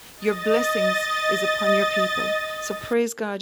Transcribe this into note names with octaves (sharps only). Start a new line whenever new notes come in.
D#5 A6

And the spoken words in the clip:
Your blessings is upon your people. So praise God.